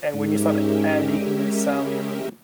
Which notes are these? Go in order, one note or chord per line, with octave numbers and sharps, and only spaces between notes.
G#2 G#3 C#4 G4 A#4 E5